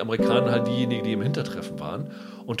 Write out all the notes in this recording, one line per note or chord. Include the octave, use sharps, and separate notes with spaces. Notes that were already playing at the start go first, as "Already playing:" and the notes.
G3 A3 C4 B4 D5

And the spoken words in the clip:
Amerikaner halt diejenigen, die im Hintertreffen waren. Und